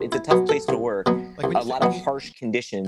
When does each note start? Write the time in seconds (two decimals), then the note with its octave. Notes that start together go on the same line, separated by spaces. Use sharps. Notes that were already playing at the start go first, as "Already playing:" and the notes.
Already playing: C2
0.12 E4
0.31 B2 F#3 B3 F#4
0.49 A4
0.69 C2
1.06 B2 F#3 B3
1.44 C2
1.82 B2 F#3 B3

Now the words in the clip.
It's a tough place to work. Like a say, lot of you, harsh conditions.